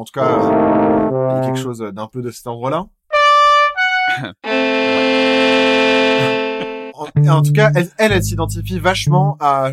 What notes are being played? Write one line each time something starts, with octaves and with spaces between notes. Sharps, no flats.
A2 C3 D#3 A3 A#3 D#4
C3
D5
F#5
A3 C4
D3
G#1
D3